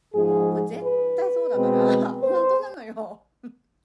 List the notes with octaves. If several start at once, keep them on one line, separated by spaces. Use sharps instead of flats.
G#2 F3 G#3 G#4
B4
B2 G#3 C4
C5